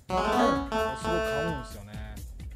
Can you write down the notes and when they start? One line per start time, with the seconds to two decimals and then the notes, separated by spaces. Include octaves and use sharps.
0.10 F#3
0.17 G#3
0.25 A3
0.33 B3
0.39 C#4
0.72 A3
1.05 A3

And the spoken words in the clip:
本をすごい買うんですよね。